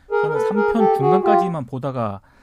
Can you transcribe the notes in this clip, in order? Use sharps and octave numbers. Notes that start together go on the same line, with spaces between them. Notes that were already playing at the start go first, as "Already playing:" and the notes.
G#4 A#4
A#4
A4 B4
G#4 A#4
G4 A4
F#4 G#4
F4 G4